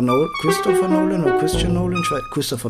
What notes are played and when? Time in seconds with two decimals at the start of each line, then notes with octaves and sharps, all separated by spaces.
0.08 D6
0.34 C#6
0.48 G4
0.68 F#4
0.90 D#4
1.26 F#4
1.53 A1
1.95 D#6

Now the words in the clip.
Nol Christopher Nolan oder Christian Nolan, Christopher